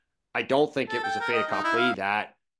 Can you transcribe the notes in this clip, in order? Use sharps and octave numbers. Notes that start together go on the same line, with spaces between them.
A4
G5
A#4
D#5
D#4
E4
F5